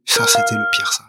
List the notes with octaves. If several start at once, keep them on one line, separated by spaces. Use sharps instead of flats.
A#4 F6
F5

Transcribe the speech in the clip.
Ça c'était le pire ça.